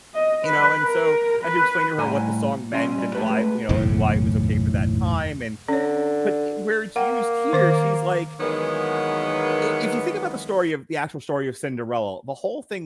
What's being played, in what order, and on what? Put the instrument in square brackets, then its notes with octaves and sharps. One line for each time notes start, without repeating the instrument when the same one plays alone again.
[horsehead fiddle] D#5
B4
A#4
B4
[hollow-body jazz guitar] A2 G3 C5 F#5 G#5 A#5
G3 C#4 D#5 C6
G3
G#3 A3 B3 G4 B4
[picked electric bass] F#1 B1 E2 A2
[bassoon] D3 [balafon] C#4 C#5
[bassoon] A#3 [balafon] F#5 G5
[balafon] D#3 C5 D6
[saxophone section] D#3 E3 F#3 G#3 A#3 B3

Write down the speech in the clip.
you know. And so I had to explain to her what the song meant and why, you know, and why it was okay for that time. And but where it's used here, she's like if you think about the story of the actual story of Cinderella, the whole thing